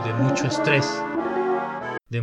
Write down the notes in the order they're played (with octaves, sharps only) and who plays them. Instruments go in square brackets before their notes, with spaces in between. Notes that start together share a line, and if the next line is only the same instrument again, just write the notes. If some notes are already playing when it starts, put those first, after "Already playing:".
Already playing: [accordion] A#2 F3 G#3 C4 F4
[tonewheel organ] C#4
C#4
D4
[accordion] C#3 E3 A3 D4 [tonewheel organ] D#4
[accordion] D#2 D#3 F#3 A#3 C#4 [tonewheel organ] E4
[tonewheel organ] F4
F#4
[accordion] B2 G#3 B3 E4 A4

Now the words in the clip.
de mucho estrés, de